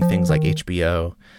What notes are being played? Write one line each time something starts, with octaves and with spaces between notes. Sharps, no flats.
F3
D#3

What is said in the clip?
things like HBO,